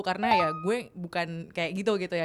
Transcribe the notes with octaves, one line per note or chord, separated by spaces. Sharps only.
F#5
A5
D#6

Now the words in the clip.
Karena ya gue bukan kayak gitu gitu ya.